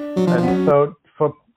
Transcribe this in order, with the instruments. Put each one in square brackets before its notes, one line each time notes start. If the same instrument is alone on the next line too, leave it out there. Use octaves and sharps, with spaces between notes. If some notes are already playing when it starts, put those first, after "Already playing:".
Already playing: [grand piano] D4
[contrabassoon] F#3
F3
F3
[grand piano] B3
[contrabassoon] F#3 [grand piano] C#4